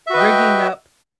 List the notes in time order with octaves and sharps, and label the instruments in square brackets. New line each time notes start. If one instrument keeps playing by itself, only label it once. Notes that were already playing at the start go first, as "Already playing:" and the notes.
[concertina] E5
F#4
B4
D#5
G5